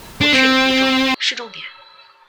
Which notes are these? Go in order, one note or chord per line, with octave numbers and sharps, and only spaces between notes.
D4
C4